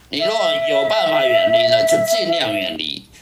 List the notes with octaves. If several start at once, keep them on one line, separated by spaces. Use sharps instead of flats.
E5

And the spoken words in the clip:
你若有办法远离呢，就尽量远离。